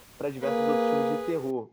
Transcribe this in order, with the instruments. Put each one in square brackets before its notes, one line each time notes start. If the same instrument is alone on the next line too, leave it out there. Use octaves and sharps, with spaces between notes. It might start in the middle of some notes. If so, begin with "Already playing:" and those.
[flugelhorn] A#3 [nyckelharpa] G#4 B4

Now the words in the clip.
para diversos outros filmes de terror.